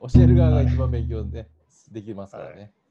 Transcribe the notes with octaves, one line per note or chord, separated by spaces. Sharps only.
D#2 B2 D#3 B3